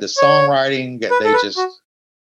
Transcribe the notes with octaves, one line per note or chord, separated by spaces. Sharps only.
C#5
B4
A4
B4
F#4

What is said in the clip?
The songwriting they just